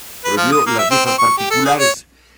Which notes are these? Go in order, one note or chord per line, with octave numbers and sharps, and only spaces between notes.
B4
F3
D#6
A#3
E5
C4
C4
C#6
G4
A4
G#4
C#5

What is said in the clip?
prohibió las rifas particulares.